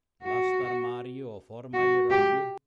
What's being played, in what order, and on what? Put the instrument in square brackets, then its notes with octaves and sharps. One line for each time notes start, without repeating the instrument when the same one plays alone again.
[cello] F#4
F#4
G4